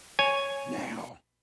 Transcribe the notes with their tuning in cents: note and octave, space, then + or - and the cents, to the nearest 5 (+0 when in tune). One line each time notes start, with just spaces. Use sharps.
C#5 +0 G#5 +0